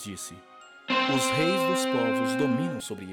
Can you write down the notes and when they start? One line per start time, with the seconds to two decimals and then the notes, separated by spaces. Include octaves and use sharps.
0.90 C4 C5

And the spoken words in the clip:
disse: Os reis dos povos dominam sobre